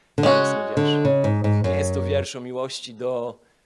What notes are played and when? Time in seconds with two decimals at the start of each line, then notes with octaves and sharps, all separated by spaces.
0.18 D3
0.23 C#3 G#3 C#4 F#4
0.77 D3
1.05 C#3
1.24 G#2
1.44 G#2
1.64 F#2